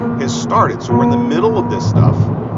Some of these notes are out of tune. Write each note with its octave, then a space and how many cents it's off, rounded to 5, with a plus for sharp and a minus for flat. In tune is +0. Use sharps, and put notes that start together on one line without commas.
A#3 +20
A#3 +45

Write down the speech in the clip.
has started. So we're in the middle of this stuff.